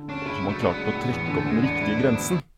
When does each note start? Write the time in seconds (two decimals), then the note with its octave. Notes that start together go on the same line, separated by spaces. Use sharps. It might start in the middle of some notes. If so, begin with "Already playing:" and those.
Already playing: D3
0.09 C#4 D4
0.26 C#3 E4
0.43 F#3
0.49 A3
0.60 B3 D4
0.77 G#3
0.94 A2
1.11 E2 B3
1.25 D3 B3
1.37 A3
1.45 E2 G#3
1.63 B3 D4
1.80 G#2 E4
1.97 B3 D4
2.14 D2 E4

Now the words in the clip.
har man klart å trekke opp den riktige grensen?